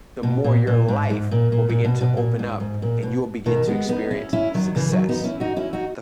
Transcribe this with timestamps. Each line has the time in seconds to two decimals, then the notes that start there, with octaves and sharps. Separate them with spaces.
0.23 B2
0.44 A#2
0.67 A#2
0.88 G#2
1.10 G#2
1.31 A#2
1.52 A#2
1.69 A#2
1.84 B2
2.01 B2
2.17 A#2
2.39 G#2
2.60 G#2
2.82 A#2
3.03 B2
3.46 B2 D#3
3.67 G#3 B3
3.89 B3 D#4
4.11 C#4 E4
4.33 C#4 E4
4.54 D#3 F#3
4.75 C#3 E3
4.92 D#3 F#3
5.09 B3 D#4
5.24 C#4 E4
5.40 D#4 F#4
5.56 C#4 E4
5.73 D#4 F#4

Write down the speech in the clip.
the more your life will begin to open up and you will begin to experience success, the